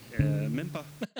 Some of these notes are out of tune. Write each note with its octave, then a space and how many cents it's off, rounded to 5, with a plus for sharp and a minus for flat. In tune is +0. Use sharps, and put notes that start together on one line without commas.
D3 +0 C#4 +0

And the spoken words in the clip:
euh, Même pas.